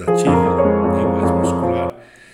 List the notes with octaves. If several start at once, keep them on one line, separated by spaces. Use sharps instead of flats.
F3 G#4
F2
A#4
F2
C#5
G#3
F2
F2
F2
F2
F3